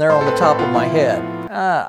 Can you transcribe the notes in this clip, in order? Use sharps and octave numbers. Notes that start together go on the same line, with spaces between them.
A2 C5
A4
C4 B4
A2 A4
B3 F4
F3 E4